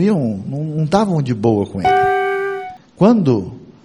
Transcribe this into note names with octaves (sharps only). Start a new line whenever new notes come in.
G4 F#5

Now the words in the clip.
iam, não estavam de boa com ele. Quando